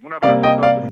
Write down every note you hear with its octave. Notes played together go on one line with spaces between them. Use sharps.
C3 G3 A#3 D5 F5
D#5 G5
D5 F5